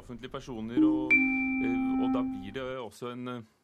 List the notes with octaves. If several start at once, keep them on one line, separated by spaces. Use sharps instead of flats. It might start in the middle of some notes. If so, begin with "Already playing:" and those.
D#4
C4 D7